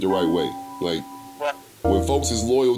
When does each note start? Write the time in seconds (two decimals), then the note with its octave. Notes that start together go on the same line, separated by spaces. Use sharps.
0.09 C#4 G5 B5
1.84 E2 E4 A#4 D5 F5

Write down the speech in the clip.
the right way. Like Right. when folks is loyal